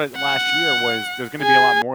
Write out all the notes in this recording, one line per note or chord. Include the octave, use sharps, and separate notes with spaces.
F#5
G#4 G#5